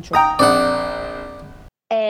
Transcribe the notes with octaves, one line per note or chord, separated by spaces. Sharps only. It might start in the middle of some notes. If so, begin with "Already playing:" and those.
G5 A#5 D#6
A#1 C4 D5 F#5